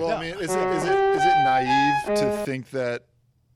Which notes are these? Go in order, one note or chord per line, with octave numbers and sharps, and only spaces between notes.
F#3
G4
G5
G#5
G#3